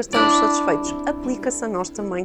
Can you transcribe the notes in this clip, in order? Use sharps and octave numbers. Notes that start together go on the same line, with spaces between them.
D4 E4 D5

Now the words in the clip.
estamos satisfeitos. Aplica-se a nós também